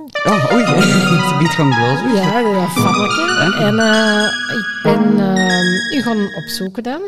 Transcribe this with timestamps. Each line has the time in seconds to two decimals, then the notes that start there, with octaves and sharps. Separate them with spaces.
0.15 D5
0.32 D#5
0.50 F5
0.67 D3 F3 B3 D#6
0.81 F6
0.93 F6
1.06 D#6
1.19 B5
1.45 A#5
1.71 G#5
2.23 B5
2.76 A#2 G#3 B3 D6
2.87 D6
2.94 D#6
3.10 F6
3.28 F#6
3.80 F#6
3.93 G#6
4.07 G#6
4.20 G#6
4.85 D#3 A#3
5.36 A#6
5.50 G#6
5.62 G#6
5.76 G#6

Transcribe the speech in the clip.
Oh, oei. Ze biedt gewoon blozen. Ja, dat fanneke. Eh? En eh, ik ben ehm, u gaan opzoeken dan.